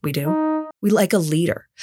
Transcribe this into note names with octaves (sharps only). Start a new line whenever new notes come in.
D#4